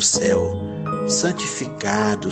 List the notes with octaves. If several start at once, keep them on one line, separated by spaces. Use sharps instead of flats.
G#3 B4
F#2
G#3
D#3
G#3 B4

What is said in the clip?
céu, santificado